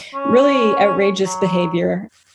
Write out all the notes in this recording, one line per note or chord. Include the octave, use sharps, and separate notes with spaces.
C#4
F#3